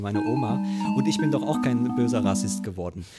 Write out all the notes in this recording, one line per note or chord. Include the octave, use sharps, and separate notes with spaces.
D#4 G#5
A5
G#5
G3
A#5
G#3 A5
D#4
B3
B3
G3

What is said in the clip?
meine Oma, und ich bin doch auch kein böser Rassist geworden.